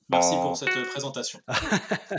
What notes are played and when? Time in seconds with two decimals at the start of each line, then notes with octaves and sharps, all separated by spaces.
0.13 F2
0.67 F#4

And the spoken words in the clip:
Merci pour cette présentation.